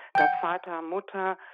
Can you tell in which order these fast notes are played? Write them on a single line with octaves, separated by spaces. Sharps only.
G5 G6 F#5